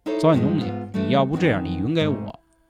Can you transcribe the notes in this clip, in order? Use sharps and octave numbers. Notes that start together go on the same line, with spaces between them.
D#4 E4 A4 C5 C#5 E5
G2 D3 D#3 F3 G#3
G#2 B3 F4
E3 G3 A3
F#2 D#3 E3 C4
G#2 C3 A3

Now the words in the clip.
糟践东西，你要不这样，你匀给我，